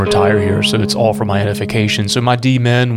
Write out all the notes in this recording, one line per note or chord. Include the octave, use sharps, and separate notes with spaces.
C#2 G#3